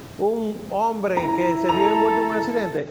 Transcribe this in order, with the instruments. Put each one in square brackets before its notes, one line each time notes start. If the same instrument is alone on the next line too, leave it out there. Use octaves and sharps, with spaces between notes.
[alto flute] E4 [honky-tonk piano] A#5
[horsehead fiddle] A4 [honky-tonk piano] A#5 F7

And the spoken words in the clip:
un hombre que se vio envuelto en un accidente?